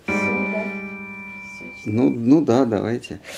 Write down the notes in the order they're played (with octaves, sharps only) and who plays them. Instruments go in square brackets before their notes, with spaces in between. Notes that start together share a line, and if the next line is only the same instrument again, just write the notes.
[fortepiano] G#2 G3 [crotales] D7